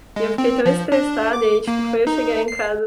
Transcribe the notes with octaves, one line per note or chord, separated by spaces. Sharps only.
G#3
C4
F3
D4
D6
A#3
D#4
C7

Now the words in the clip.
e eu fiquei tão estressada, e aí, tipo, foi eu chegar em casa,